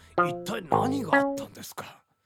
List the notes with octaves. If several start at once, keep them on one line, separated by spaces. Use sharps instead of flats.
F3
G#1
C#4